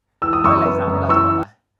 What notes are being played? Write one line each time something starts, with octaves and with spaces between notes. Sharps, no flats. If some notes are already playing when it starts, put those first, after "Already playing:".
E3 E6
D#6
F#2 C#6 E6
B3
F#2
E3 C#6 E6